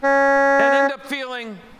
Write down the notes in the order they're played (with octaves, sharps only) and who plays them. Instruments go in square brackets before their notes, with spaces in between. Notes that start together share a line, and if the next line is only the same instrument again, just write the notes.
[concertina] C#4